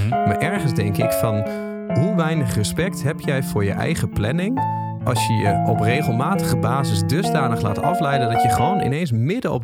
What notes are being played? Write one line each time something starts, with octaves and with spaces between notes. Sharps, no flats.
G#3 F5
E3
C#4 E5
G#3
F3 E5
F3
D3
F3
A3
E3
A2 A5
A2
A5
E3 F5
F5
G3
F5
E3 B4
E3
A#3 F5
C#4
F5
A#3 F5
F#5
A#3 F#5